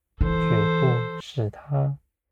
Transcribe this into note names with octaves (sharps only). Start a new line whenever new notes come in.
E3 A4 C5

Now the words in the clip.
绝不使他